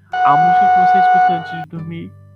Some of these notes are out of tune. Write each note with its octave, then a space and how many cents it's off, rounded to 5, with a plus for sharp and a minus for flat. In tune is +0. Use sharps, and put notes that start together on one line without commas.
F#5 -15